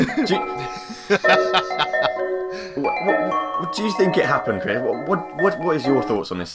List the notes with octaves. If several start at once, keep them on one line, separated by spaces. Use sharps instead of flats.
F#5
F#5
C#4 F#4 A#4 G#5
F#4 A#4 C#5 D#5
F#5
D#5
F#4 C#5
G#5
F#5
D#4 A#4 C#5 D#5
C#6
C#6
A#5
F#5
D#4 G#4 C#5 D#5
F#5
D#5
C#5
D#5
D#4 F#4 A#4 C#5 F#5
G#5
D#5
G#5
D#4 G#4 C#5 F#5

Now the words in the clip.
do you, what, what, what do you think it happened, Chris? What, what what what is your thoughts on this?